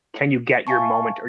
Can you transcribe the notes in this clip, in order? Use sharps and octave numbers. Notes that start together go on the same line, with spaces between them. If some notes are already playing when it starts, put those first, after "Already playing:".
E5 F5 G#5 A5 C#6